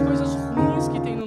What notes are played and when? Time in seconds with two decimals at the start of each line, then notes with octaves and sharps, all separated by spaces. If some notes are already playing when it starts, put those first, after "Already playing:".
Already playing: D#2 C#3 C#4
0.57 D#2 C#3 D#4
0.76 F4
0.95 F4